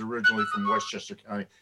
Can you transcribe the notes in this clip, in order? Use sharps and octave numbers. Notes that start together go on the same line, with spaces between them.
F#6
E6
D#6
C#6